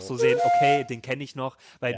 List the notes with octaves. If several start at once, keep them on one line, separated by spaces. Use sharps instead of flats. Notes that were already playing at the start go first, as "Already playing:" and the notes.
A#4
B4
F5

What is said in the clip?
so sehen, okay, den kenne ich noch, weil Ja.